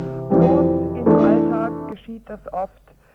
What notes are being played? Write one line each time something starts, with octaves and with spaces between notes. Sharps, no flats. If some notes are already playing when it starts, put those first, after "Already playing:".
Already playing: C3 E3
F2 E3 G3 C4
E3 A3 D4